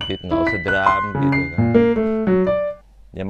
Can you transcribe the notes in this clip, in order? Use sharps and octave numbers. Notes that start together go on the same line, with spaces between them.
F#7
E4
B6
F#6
C6
C#3
C7
A#2
A#3
A3
F#3
D5